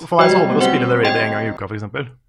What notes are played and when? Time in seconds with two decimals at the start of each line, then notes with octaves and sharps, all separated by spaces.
0.18 F#3 F#4 C5 D#5 G5
0.29 G3
0.50 B3
0.61 C4 G4 C5 F#5
1.03 G4 D#5 G5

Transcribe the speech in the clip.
For, for meg så holder det å spille det raidet én gang i uka, f.eks.